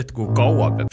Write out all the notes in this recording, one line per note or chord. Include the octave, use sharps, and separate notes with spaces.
A1